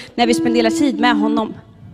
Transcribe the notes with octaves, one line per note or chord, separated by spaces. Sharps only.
E4
E4
D4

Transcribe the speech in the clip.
när vi spenderar tid med honom.